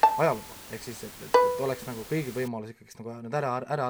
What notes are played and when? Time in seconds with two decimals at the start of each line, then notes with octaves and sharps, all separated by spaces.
0.03 A5
1.34 B4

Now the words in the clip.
ajalugu, ehk siis et, et, et oleks nagu kõigil võimalus ikkagist nagu need ära, ära